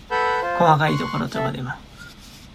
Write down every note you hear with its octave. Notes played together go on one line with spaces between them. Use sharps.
A4 B4 F#5 B5 E6 G6
F4 C5
C6 C#6 F#6
A4 E5